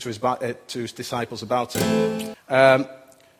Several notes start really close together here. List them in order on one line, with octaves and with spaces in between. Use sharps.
C4 E3 A3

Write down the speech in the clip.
to his, uh, to his, disciples about it. Um,